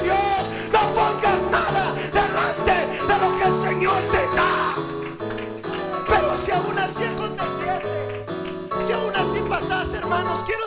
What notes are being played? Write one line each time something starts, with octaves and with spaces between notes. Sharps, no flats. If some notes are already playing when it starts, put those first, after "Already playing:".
Already playing: C#2 B2 G#3 B3 G#4 B4
A2 E3 B3
F#2 D3 G#3 B3 B4 D5
C#5 E5
C#2 B2 F#3 A3 D5 F#5
D2 C#3 G#3 B3
E2 C#3 G#3 B3
F#5
E5
D5 F#5
E2 B2 A3
F#2 C#3 F#3 C#5 E5
B4
F#4 A4
D2 D3 F#3 A3
G#2 E3 B3 G#4 B4
G#4
F#4 A4
C#5
E2 B2 G#3 G#4 B4
E2 C#3 E3
A2 G#3 B3
F#2 E3 B3 G#4 B4
B4 D5
C#5 E5
C#2 B2 G#3 B3 C#5 E5
E2 D3 F#3 B3
F#2 D3 A3
F#2 C#3 G#3 B3 C#5 E5
D5 F#5
G#2 G#3 B3
F#2 E3 B3
B1 B2 F#3 C#5 E5
B4 D5
C#2 C#3 F#3 A3 G#4 B4
F#2 C#3 E3
G#2 F#3 A3
A4 C#5